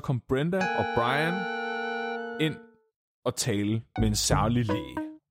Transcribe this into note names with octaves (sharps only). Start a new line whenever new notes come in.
A#3 A4 G5 G#5 F#6
A1 G2 F#5
G#1 F#2 D3
D#4 B4 C#5 B5
D#4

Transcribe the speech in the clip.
kom Brenda og Brian ind og tale med en særlig læge.